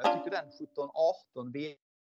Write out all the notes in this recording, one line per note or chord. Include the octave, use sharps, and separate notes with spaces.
C#4 D4 F4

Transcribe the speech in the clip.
Jag tycker den 17-18